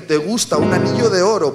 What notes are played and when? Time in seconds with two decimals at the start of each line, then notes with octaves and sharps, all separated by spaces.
0.53 F#3
0.58 G#2
0.62 G#3
0.66 E3
0.71 C3